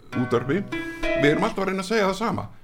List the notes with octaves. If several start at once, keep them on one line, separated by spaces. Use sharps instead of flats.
B2
E4
E4 D#5 E5